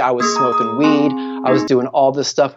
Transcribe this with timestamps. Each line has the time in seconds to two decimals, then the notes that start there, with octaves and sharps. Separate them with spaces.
0.20 A#3 G#4 D#6 G#6
0.36 A#5 D#6
0.52 A#5 D#6
0.84 C4 G#4 G#5 C6
1.47 A#3 D#4 G#4